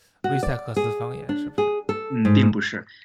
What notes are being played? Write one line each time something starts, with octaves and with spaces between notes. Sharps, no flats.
F#4
D5
G#4
D4
G#4
A4
G#2